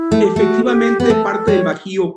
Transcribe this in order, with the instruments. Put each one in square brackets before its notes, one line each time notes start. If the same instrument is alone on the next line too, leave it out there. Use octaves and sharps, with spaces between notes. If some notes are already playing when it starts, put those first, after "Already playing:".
Already playing: [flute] E4
[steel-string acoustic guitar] A3
[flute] G4
[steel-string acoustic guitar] A3 [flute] F#4
[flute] F#4
G4
[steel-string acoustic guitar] B3 [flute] G4
[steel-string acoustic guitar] A3 [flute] A4
[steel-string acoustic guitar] G3 [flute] C#5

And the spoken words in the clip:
efectivamente, parte del Bajío,